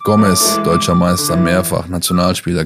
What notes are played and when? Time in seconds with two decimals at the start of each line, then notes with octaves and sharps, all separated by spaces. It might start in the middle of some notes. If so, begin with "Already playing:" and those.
Already playing: D6
0.17 F#3 A3
0.40 A3
0.45 E3 G#3
1.18 D3
1.29 E3
2.07 E6
2.13 D6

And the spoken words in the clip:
Gomez, deutscher Meister, mehrfach Nationalspieler.